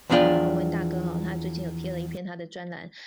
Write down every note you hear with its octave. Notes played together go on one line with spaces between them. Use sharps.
E2 F3 C#4 D4 F4 G5